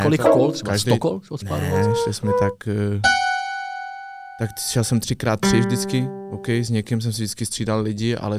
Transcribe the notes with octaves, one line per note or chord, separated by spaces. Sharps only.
C#4 D#4 E4 A#4 C5 C#5
A#4
B4
F#5 G5
G3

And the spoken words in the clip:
kolik kol, třeba každý- 100 kol si odspároval? Ne, šli jsme tak, eh, tak šel jsem třikrát tři vždycky, OK, s někým jsem si vždycky střídal lidi, ale